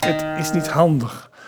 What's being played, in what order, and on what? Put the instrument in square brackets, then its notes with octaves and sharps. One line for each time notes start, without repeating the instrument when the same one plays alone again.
[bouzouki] D#3